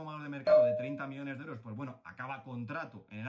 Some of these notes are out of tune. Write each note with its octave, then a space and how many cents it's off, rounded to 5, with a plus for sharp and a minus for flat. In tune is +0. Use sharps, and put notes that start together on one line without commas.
D#5 -25